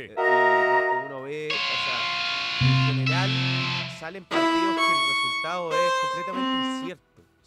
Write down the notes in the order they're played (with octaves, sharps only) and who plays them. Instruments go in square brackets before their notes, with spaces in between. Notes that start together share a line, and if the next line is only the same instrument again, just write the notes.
[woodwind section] A#3 F#4 A#4 D#5 E5 A#5
[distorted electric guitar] F4 C#5
[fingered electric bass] C3 B3
[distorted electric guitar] F3 E5
[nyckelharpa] E4
C#6
C5
C4